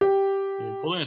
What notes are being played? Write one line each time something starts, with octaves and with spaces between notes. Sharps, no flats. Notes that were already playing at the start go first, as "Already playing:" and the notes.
G4